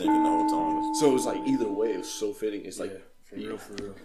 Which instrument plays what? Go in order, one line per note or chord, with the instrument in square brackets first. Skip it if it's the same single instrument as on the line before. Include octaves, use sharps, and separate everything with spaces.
[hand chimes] D#4 A5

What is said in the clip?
thinking the whole time. So it was like either way, it was so fitting. It's like yeah, for real, for real.